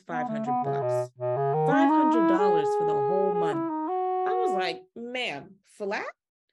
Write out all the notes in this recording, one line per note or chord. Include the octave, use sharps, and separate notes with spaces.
B3
A3
B3
C#3
B2
B2
C#3
D#3
C#4
D#4
E4
G#4
G#4
G#4
E4
D#4
F#4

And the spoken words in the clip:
500 bucks. $500 for the whole month. I was like, ma'am, flat?